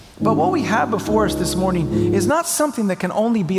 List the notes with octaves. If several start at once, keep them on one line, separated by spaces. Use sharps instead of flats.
G#2 D#3 F#3 C#4
C#2 C#3 G#3 D#4
G#1 G#2 F3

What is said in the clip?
But what we have before us this morning is not something that can only be